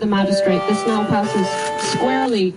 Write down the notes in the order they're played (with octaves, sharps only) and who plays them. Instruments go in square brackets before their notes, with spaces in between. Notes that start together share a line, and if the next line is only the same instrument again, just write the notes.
[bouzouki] G3
[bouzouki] F3 [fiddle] G4
[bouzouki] E3
D3
[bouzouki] C3 [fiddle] A4
[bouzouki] D3
C3
D3